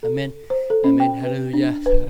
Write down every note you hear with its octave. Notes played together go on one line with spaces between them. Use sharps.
A4
C5
A4
C#4
G5
B4
D4
B4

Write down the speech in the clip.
Amen. Amen, hallelujah.